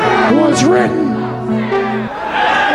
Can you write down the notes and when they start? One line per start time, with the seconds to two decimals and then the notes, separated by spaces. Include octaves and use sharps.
0.04 B2 A3 F#4
0.18 F#4
0.28 E4
0.52 F#4
0.76 B2 A3
1.48 B2 A3
1.72 G4